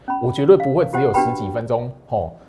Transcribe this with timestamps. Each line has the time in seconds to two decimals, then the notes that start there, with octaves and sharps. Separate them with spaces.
0.08 C#4 B5
0.60 F5
0.93 F4 G4 C5 F#5
1.14 D4 F#4 G4 B4 G5 B5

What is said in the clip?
我绝对不会只有十几分钟，吼，